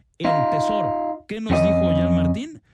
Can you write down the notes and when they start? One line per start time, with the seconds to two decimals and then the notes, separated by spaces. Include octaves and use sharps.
0.25 D#4 F4
1.50 F2 C#4 F#4 D#5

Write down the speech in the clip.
El Tesoro. ¿Qué nos dijo Jan Martín?